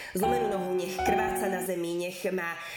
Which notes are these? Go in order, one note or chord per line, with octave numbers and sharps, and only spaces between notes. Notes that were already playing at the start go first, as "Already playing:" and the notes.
D3 F#3 G5
F#5
A#2 F#3 G5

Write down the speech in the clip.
zlomenú nohu, nech krváca na zemi, nech má